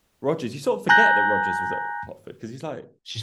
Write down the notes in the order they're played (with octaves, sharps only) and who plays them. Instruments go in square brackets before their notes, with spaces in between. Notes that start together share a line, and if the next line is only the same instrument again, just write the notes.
[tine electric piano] G#5 A#5 F#6 G6 A#6